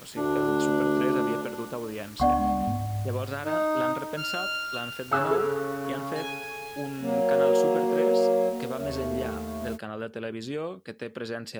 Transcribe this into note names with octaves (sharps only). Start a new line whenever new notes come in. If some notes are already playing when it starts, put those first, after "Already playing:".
D2 D4
C#2 B3 D4 D5 F#5 C#6
G#2
D#4
F6
C#3 G#5 E6 F#6
A4
G#5
F#3 A#3
D#2 A3